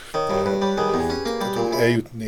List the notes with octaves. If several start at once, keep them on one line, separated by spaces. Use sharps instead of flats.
D#3 C#5
G2 C#5
G2 B4
G3 C#5
D#3 G#4
E2 G4
G#4
C#4
A#3
G3
A#2
E4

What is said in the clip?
de tehát, hogy eljutni